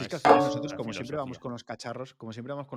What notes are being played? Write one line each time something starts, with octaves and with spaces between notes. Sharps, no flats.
D3 C#5